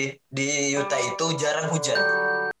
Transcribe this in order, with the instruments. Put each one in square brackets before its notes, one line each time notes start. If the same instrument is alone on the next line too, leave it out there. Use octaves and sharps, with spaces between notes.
[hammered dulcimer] G3 D5
D3
[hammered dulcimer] F#3 G3 [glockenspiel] G6